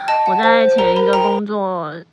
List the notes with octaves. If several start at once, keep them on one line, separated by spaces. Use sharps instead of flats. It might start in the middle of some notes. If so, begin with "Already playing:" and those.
Already playing: G5
D#5 A5
F#5
C5
C5
A#4 A#5
A#4 B5
G5 A#5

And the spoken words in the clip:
我在前一个工作